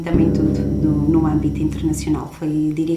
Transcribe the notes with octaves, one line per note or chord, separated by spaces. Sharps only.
C#2 G2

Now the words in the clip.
também tudo no, no âmbito internacional. Foi, diria